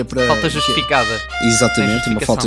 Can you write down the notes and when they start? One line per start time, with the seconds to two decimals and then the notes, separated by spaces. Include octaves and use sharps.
0.18 D#5
0.56 D5
0.93 D#5
1.29 F5